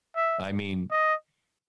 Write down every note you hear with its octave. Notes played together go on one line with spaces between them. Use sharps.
E5
D#5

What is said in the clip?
I mean,